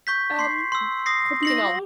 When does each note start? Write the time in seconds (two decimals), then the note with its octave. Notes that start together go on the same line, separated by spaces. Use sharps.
0.07 C#6 G6 B6
0.39 C6 C7
0.72 C6 E6
1.06 D#6 A#6 C7
1.43 A#6 C#7 F#7